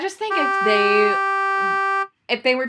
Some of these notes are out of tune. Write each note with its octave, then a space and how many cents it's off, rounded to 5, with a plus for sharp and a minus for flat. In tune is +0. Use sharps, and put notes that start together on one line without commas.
G4 -5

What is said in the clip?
just think if they if they were